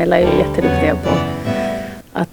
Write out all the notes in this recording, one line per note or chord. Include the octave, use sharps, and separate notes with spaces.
D2 D3 G3 A4
E2 C#3 F#3 B3 C#5
F#2 C#3 E3 B3 D5
A2 G3 B3 E5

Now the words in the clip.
Ella är ju jätteduktiga på att